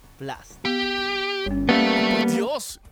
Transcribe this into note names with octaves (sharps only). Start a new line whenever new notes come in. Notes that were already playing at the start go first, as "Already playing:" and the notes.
B3 G4
G1 G3 C#4
G3 A#3 B3 C#4 A4 E5 F5